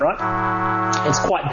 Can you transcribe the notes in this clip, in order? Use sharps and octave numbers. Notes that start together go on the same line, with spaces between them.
A2 F#3 E4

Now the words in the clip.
right? It's quite